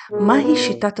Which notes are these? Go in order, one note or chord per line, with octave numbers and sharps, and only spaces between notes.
A#2 G#3
B3